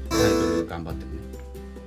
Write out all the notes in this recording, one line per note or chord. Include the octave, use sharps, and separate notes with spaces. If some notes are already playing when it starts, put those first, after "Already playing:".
A3 B3 D4 E4